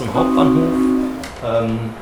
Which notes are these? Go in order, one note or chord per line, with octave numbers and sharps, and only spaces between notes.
C4 D#4 F#4 C#6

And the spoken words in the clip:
und Hauptbahnhof. Ähm,